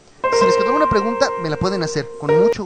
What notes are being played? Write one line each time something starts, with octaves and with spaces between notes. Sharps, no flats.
C5
A#4
C5
A#4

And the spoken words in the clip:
Si les quedó alguna pregunta, me la pueden hacer, con mucho